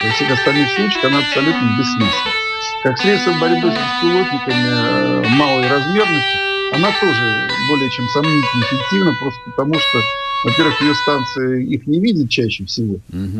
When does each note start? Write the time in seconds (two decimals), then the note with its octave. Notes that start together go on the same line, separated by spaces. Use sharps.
0.01 G4
0.10 A4
0.19 G4
0.29 A4
0.37 G4
0.46 A4
0.55 G4
0.76 F#4
0.95 E4
1.13 D4
1.32 C#4
1.51 B3
2.01 C#5
2.13 B4
2.26 A4
3.00 B3
3.63 A3
3.75 B3
4.50 D4
5.25 F#4
5.32 G4
5.40 F#4
5.63 G4
6.00 G4
6.75 G4
6.84 A4
6.95 G4
7.50 B4
8.24 C#5
8.43 B4
8.62 C#5
8.80 B4
9.75 C#5
10.49 C#5
10.60 B4
10.71 A4
10.81 B4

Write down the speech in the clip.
Во всех остальных случаях она абсолютно бессмысленна. Как средство борьбы с беспилотниками э, малой размерности, она тоже более чем сомнительно эффективна, просто потому что, во-первых, ее станции их не видят чаще всего, угу.